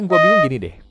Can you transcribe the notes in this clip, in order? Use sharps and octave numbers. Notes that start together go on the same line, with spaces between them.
D#5